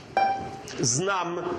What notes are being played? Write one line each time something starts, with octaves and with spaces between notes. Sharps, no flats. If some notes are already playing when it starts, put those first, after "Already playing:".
G5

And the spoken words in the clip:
znam